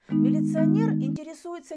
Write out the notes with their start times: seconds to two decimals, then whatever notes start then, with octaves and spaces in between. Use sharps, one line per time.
0.09 D#3 G#3 B3 D#4
0.57 D#3 G#3 B3 D#4